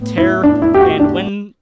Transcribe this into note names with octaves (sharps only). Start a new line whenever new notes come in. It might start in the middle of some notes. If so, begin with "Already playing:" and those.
Already playing: A2 B3
E4
D4
E4
G4
F#4
D4